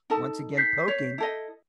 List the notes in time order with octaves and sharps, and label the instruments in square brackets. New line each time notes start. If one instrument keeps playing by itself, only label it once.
[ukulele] D#4 A4 A5
[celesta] G6 B6 C7
[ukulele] C#5
E4 A4 D#5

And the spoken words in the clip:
once again poking